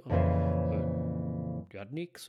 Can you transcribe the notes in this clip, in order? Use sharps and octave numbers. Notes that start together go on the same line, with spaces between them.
F2 A#2 C#3 E3 C#4 C5